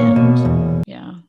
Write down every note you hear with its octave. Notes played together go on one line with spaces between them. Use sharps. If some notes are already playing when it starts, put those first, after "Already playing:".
Already playing: A#3 C#5
B2
E2